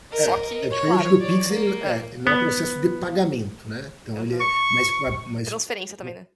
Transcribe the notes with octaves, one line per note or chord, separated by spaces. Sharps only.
A#4 D#5
C#5
C#5 D5
A#3
B3
C#6